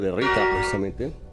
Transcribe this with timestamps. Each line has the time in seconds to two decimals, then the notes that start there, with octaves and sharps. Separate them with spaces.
0.21 G3 F#4 A#4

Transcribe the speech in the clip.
de Rita precisamente.